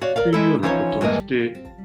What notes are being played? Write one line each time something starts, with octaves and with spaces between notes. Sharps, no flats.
F#4 C#5 D5 F5
A#4 D5 F5
G#3 E4 A4
E3 F3 C#4 D#4 C5 C#5
G2 E3 G#3 A#3 D#5